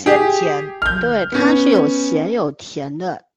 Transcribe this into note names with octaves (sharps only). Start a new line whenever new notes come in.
G4 G#4
F6 G6
B3 C#4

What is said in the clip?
鲜甜，对，它是有咸有甜的。